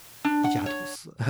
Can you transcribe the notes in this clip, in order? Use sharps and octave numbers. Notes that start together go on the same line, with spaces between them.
D4
F#5
C#5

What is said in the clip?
一家土司。